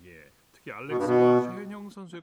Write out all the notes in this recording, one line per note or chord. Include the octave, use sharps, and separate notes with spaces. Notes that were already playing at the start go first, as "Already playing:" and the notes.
B2
G2
B2